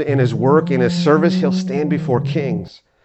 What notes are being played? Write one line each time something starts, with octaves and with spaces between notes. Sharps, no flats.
B2
C#3
D#3
D#3
F3
F3
F#3
F3
D#3
B2
C#3
F3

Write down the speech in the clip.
in his work, in his service? He'll stand before kings